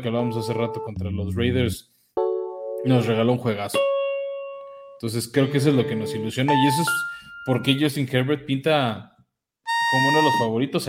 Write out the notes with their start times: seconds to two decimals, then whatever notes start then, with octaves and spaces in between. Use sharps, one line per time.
0.19 A4
0.96 F#2
2.17 F#4 A4 C#5
3.75 C#5
5.34 D3
6.48 A5
6.87 F6
9.68 A#5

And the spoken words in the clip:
que hablábamos hace rato, contra los Raiders, nos regaló un juegazo. Entonces creo que eso es lo que nos ilusiona y eso es porque Justin Herbert pinta como uno de los favoritos